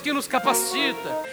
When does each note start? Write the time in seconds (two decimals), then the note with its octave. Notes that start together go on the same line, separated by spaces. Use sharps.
0.44 A#3 F#4 A#4
0.71 F#4
0.77 E4 A#4
1.08 D#4